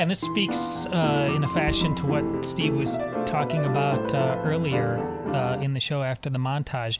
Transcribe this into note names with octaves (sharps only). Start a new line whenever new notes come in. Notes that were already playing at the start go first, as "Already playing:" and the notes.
E3 C6
B3 D4 F4
E2
B2 A3 E4
F2 D6
C6
E3 G3 D4
F2 B5
C3 E3 A3
C3
E3 A3
B2 F5
E5
D5
A3 D4 F4 C5
A4
B2 B4
E5
D5
G3 D4 F4
A4
A2 C5
B4
F3 C4 F4 A4
B4
F2
D3 G3 D4 F4
E2 A4
C3 G3 D4 F4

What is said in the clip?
And this speaks uh, in a fashion to what Steve was talking about uh, earlier uh, in the show after the montage.